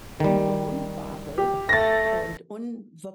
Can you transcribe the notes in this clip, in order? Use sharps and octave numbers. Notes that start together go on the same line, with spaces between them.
D#3 G3
G4
A3 A6 A#6